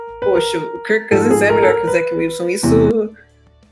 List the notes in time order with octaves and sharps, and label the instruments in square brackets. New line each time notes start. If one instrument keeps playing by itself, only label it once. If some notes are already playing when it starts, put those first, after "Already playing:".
Already playing: [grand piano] A#4
B4
A#4
G#2 F3 A4
G#4
A#4
A4
A#4
B4
E2 C3 E3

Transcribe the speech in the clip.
poxa, o Kirk Cousins é melhor que o Zach Wilson, isso,